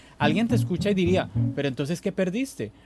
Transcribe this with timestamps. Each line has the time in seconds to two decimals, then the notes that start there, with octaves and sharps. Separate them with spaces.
0.21 B2 G#3 B3
0.50 A#2 A#3 C#4
0.78 G2 E3 G3
1.05 G2 E3 G3 B3
1.35 A#2 A#3 C#4